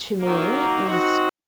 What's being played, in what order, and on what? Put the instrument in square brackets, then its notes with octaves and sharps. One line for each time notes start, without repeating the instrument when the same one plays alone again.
[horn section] D#3 F#3 A#3
F#3 C4 D#4 F#4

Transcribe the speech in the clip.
to me is